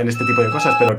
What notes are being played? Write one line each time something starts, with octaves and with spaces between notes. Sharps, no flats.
E6
G#5 E6